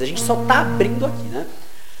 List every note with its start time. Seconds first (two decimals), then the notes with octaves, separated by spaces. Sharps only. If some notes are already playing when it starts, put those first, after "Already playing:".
0.13 A#2 A#3